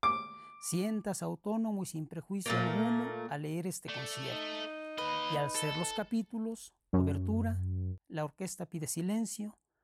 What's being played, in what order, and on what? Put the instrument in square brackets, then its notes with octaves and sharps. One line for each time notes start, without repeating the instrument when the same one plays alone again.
[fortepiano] D6
[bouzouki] A#2 A3 A#3
[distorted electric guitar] A3 [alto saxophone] D5
[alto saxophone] D#4
[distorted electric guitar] D#2 D#5 [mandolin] B4
[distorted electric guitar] A4
[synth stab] F#2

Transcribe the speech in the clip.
Sientas autónomo y sin prejuicio alguno al leer este concierto, y al ser los capítulos, obertura, la orquesta pide silencio,